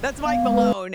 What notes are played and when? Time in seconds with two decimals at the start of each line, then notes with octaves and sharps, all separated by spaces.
0.25 B3 F5
0.43 G#3
0.53 B4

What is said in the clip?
That's Mike Malone.